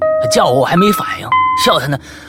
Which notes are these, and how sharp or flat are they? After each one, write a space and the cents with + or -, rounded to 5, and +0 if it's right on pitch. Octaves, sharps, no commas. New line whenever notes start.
D#5 +15
E6 -35
C6 -35